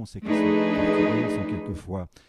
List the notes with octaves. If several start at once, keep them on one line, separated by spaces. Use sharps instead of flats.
F3 A3 D4 D#4 G#4 B4